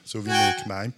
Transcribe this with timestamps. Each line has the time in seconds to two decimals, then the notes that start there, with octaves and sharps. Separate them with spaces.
0.27 F#4
0.30 G#5
0.33 G5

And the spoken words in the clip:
So wie wir Gemeinde